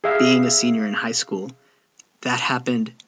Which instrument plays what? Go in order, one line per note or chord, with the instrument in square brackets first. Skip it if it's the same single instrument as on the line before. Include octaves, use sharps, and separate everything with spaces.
[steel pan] G#4 E5 F5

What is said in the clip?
being a senior in high school. That happened